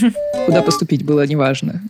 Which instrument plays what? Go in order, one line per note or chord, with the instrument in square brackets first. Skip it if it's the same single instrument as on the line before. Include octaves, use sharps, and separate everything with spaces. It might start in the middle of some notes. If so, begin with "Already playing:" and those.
[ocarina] D5
[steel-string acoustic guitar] B3 B4 C5
[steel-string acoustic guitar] D4 G#4 [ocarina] E5
[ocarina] D6